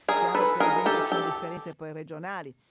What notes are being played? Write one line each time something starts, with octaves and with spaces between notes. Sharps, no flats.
G#4 A#4
A4 B4
G#4 A#4
G4 A4
G4 A4